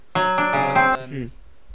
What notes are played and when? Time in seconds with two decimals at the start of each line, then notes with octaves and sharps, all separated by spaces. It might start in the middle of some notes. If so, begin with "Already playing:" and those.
0.15 F#3
0.38 D4
0.53 C#3
0.75 C4